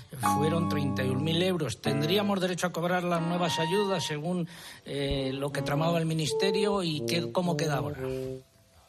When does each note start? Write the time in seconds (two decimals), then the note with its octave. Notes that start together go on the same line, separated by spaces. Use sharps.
0.23 G2 G#5 C#6
1.85 A2
3.14 C#4 D#4
3.46 A#5
5.11 C4 D4 G4 G#4
5.50 B2 D3 C#4 C#5
6.29 A4
6.97 A#2
7.44 D3
7.96 C3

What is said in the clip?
fueron 31.000 euros. ¿Tendríamos derecho a cobrar las nuevas ayudas según eh, lo que tramaba el Ministerio y qué, cómo queda ahora?